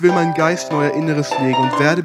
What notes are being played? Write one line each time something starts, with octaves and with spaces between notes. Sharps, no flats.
G3 G5
C3
G3
C3
C3 A5
A#5
D4
C6